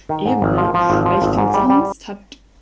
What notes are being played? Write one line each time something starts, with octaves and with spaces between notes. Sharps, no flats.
D#3
G#2
G#1
F3
F3
G#1
F3
G#1
G#2
G3
G3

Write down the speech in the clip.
Ebene weil ich finde, sonst hat